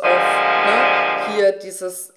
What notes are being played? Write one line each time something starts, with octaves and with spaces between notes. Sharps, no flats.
A#2 D3 F3 G3 G#3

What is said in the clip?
auf ne, hier dieses